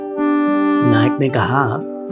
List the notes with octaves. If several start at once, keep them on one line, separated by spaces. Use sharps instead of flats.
D4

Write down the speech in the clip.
नायक ने कहा